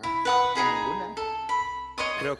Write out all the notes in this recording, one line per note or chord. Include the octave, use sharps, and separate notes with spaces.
E4
B4 F#5 D#6
D#4 E4 G#4 B5
A4
B5
C#5 D#5 C6 D#6